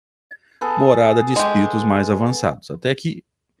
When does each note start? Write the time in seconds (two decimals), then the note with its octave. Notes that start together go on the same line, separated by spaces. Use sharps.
0.61 B3 G#4 A4
1.36 G#3 G4